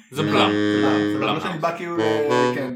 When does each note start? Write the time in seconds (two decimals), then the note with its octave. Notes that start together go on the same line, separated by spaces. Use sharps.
0.17 G#2
1.98 A2
2.29 B2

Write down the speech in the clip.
זה בלם. זה בלם, לא שאני, בא כאילו ל... כן,